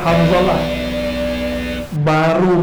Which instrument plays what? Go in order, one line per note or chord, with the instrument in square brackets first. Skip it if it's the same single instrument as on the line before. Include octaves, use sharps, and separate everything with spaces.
[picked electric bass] B1 [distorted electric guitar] E2 [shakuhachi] D5